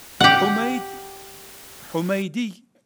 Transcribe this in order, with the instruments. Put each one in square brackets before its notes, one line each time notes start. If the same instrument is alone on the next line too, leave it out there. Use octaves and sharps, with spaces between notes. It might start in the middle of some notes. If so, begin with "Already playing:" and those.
[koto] G4 F#5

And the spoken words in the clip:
Humeyd Humeydi